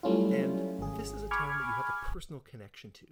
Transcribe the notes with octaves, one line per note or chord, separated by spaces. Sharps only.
F#3 G3 A3 C#4 E4 F4
G#1 G#4
G#5 B5 C#6 D6 F6 G#6